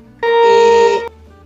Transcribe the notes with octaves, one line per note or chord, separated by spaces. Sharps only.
A#4